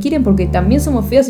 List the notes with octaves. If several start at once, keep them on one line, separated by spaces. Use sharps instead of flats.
D2